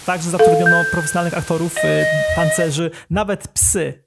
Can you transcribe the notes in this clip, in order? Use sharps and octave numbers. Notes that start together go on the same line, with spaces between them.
A4 F5
G6
D#5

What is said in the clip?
Także zatrudniono profesjonalnych aktorów, y, tancerzy, nawet psy.